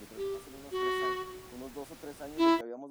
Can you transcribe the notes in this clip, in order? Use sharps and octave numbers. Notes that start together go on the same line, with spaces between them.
G4
F#4
E4